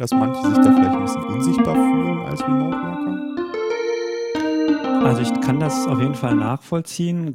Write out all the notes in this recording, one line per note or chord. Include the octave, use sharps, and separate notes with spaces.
C4
D4
C4
C4
C4
A#3
A#3
C4
C4
D4
F4
A4
A#4
D#4
D4
C4
A#3
C4
D4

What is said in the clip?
dass manche sich da vielleicht ein bisschen unsichtbar fühlen als Remote-Worker? Also ich kann das auf jeden Fall nachvollziehen,